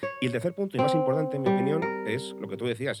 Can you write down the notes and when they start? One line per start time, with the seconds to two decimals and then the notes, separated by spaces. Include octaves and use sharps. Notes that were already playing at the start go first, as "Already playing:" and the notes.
0.03 C#5
0.79 C4
1.46 G3
1.82 A#4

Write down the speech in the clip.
Y el tercer punto, y más importante en mi opinión, es lo que tú decías,